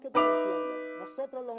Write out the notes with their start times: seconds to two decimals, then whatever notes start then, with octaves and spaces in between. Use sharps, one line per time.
0.14 D#4 B4 E5 D6 F7